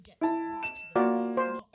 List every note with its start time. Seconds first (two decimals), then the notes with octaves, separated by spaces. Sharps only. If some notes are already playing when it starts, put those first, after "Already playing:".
0.21 E4 A5
0.63 E7
0.95 A#3 F4 F#4 D5
1.37 C5